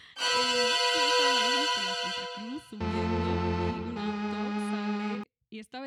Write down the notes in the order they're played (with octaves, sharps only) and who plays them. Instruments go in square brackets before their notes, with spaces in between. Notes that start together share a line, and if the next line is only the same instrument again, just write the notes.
[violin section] B4 F5 B5 E6 F#6 G6
[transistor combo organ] F2 A3
G#3